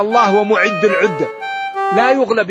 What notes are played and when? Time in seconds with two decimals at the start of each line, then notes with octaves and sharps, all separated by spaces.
0.11 G5
0.55 D#5
0.88 C#5
1.02 A4
1.41 G5
1.75 G4